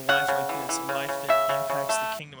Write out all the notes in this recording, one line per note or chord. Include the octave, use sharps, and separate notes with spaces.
C#3 F#5
C#3
E3
E3
C#3
C#3
C#3 E5
C#3
C#3
A3